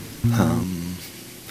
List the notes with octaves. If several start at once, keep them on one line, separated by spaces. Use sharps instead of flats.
A#2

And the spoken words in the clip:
Because um,